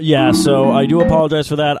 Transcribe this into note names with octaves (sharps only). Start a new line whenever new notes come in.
D#4
F#3 A3 C#4 E4
G#4
F#3 A#3 D4
F#3 A3 C#4 C5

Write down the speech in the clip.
Yeah, so I do apologize for that.